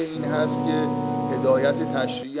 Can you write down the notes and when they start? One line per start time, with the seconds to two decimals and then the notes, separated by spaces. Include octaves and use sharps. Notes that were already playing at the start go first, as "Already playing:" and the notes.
0.15 A#2 D3 F#3 B3